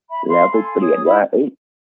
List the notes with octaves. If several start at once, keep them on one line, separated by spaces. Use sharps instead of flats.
E5 B5
F5 C6
A4 G#5
C#5 D#6
E4 E5 B5